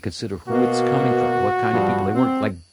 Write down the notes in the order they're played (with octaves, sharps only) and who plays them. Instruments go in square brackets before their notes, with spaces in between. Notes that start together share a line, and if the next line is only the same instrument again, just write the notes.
[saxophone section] B2 A#3 [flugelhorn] F#4
[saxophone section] G2 F3 G3
C4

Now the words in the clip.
consider who it's coming from, what kind of people. They weren't like